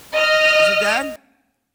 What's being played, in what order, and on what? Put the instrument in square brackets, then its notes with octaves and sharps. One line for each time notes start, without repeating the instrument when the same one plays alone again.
[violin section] D#5 F6